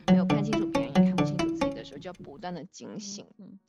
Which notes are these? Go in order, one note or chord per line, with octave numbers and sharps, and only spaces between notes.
F#3
D3
E4
C#4
F#3
D3
E4
C#4